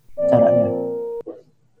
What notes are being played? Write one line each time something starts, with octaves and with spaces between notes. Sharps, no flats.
A#2 F3 C4 D5
A#4